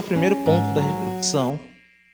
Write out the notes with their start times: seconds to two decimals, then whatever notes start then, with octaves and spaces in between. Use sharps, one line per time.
0.16 C#4
0.46 G#2
0.77 F#3
1.07 F#4